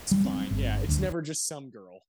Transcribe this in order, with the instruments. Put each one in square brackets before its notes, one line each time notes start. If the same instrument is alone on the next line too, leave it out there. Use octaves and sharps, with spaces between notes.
[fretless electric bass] G3
C4
G1
D2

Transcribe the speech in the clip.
It's fine. Yeah. It's never just some girl.